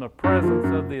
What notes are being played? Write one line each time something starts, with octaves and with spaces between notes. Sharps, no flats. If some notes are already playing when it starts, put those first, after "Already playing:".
F#2
F3 A#3
F#2